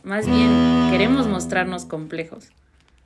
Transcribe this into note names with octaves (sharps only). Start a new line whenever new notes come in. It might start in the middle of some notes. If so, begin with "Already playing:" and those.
E2 B3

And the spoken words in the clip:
Más bien, queremos mostrarnos complejos.